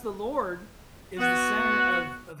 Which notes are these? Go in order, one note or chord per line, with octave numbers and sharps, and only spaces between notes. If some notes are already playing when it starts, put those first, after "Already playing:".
B3 F#4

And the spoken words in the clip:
the Lord is the center of of